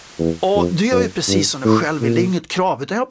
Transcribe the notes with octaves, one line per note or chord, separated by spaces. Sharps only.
E2
F2
F#2
G2
A2
A#2